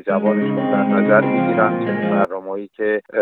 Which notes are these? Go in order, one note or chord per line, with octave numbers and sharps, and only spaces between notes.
G#3
D#4
C#3
C4
G#3
D#4
C#3
C4
F3
A#2
A#2
G#3
F3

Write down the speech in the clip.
جوانشون در نظر می‌گیرن. چنین برنامه که